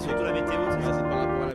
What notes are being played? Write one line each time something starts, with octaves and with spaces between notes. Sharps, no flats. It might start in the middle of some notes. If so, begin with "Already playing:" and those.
Already playing: D2 D3 F3
A#4 D5
D4 F4
D4 F4
D#2 D#3 D4 F4
D4 F4
F4
G4
F4
G4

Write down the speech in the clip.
surtout la météo, c'est bah, ça? c'est par rapport à la